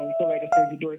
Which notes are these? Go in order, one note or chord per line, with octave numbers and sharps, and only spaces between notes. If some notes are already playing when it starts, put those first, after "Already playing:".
Already playing: E5
F5